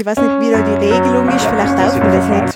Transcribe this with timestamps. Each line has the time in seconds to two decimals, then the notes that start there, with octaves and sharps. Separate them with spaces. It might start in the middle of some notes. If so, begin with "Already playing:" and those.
0.17 C#4
0.54 F#2
0.91 F#3
1.28 F#1
1.65 C#4
2.01 F#2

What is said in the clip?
Ich weiß nicht, wie da die Regelung ist, glaub, vielleicht darf man das nicht.